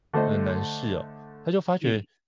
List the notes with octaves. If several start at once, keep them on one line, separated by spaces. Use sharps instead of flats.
D3 A3 A4 C5 D#5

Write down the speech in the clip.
呃男士哦，他就发觉，